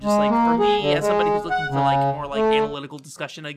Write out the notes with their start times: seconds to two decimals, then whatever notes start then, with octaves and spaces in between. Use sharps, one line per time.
0.03 G#3
0.29 A#3
0.60 G#4
0.81 D3
1.00 G#3
1.51 F#5
1.70 C#3
2.34 A3